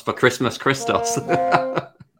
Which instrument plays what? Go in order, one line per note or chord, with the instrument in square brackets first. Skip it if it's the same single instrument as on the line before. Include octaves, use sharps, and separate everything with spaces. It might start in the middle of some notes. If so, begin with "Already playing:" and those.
[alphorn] A#3
[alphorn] C4 [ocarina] F5